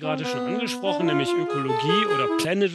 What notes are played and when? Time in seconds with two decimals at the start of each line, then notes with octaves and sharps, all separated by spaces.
0.03 C4
0.23 B3
0.86 D4
0.99 E4
1.06 F4
1.26 F4
1.48 G#4
1.68 A4
1.89 G#4
2.09 G#4
2.29 E4